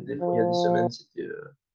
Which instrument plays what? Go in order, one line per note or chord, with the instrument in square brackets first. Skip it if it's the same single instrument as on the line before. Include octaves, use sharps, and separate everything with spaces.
[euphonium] F3